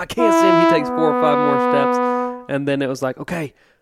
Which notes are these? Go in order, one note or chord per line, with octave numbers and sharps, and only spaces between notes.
E4
B3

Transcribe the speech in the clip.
I can't see him. He takes four or five more steps, and then it was like, okay,